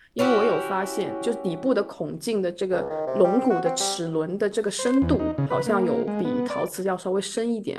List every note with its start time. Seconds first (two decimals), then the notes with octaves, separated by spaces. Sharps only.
0.19 C#4 E4 F#4 G4
2.73 C#2
2.90 D#3
3.07 C3
3.24 G3
3.38 C4
3.50 F#4
3.66 C4
3.80 G3
4.79 C5
5.02 E2
5.19 D#4
5.38 C#3
5.50 B4
5.67 A#3
6.08 G#3
6.25 B3
6.50 D5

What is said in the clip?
因为我有发现，就是底部的孔径的这个龙骨的齿轮的这个深度，好像有比陶瓷要稍微深一点。